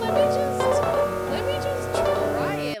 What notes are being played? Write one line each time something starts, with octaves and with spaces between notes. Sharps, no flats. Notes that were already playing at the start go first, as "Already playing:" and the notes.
Already playing: F#2 B2 A3
E5
B2 D5
B2
F#1 C5
D5
F#1 E5
D5
F#3
F#1
B2
B2
G3 E5
D5
D4 E5
D3